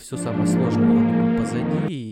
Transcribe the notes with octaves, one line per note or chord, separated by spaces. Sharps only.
G#2 F3 D4
A#3
F2 D#3